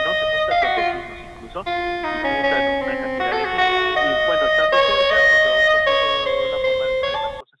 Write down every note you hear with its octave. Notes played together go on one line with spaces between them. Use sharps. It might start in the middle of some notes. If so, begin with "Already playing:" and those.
Already playing: D#5
F5
F#4
F4
F4
D#4
C#4
C#4
C4
F#4
A4
F#4
F#4
D#5
C#5
D#5
C#5
C5
C5
C#5
A5